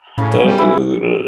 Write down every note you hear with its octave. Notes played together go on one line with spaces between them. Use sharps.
A2 C#3 C#4
G3
E3 E4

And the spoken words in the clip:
To y,